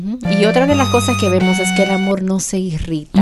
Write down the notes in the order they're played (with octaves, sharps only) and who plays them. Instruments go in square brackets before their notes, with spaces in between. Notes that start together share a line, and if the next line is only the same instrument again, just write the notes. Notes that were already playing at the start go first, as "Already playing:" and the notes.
[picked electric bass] F3 [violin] D5
[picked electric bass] G2 [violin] D#6
[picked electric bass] F#3 [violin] F#5